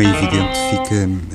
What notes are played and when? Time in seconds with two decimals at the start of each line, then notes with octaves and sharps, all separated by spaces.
0.05 A3
0.14 D#3
0.23 F#3
0.32 D#3
0.41 C4